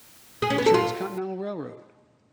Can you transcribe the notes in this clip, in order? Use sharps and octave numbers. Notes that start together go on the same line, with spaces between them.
G#4
C#4
B3
A4
F4